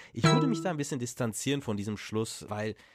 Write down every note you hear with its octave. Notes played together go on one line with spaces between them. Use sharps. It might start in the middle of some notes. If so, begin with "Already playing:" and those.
D#3 E4 E6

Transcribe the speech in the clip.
Ich würde mich da ein bisschen distanzieren von diesem Schluss, weil,